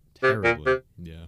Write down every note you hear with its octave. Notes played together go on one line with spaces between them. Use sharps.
C3
A#2
C3